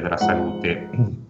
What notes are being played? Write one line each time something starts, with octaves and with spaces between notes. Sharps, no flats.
G#2 F3 F#5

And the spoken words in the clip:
della Salute